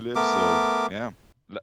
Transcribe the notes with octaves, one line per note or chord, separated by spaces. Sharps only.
A3 B3 A#4 D6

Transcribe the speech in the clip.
live. So yeah, L-